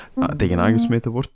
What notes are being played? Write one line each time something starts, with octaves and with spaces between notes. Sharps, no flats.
C4
D3
B2
A#3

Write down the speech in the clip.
uh, tegenaan gesmeten wordt.